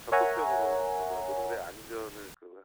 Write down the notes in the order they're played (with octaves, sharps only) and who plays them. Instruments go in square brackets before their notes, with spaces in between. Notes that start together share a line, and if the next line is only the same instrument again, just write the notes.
[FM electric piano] A#4 C#5 E5 F#5 G#5 A#5